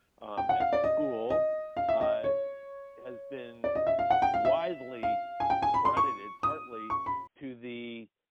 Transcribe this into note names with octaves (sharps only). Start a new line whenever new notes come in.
G5
F#5
F5
D5
D#5
D#5
F5
E5
D#5
C#5
D5
D#5
E5
F5
F#5
G5
F5
E5
F5
G#5
G5
G#5
B5
C6
C#6
D#6
C#6
B5